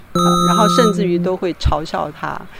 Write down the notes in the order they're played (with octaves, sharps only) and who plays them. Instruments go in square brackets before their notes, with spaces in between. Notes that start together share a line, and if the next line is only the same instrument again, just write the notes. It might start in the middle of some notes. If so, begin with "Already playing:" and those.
[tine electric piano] F3 [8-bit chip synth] D#6 E6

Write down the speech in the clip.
啊，然后甚至于都会嘲笑他，